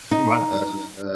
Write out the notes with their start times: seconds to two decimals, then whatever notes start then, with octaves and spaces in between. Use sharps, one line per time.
0.11 D#4